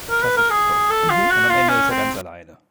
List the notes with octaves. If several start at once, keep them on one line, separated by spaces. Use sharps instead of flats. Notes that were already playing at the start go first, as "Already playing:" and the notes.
A#4
B4
A#4
G#4
A4
F4
F#4
F4
C#4
C4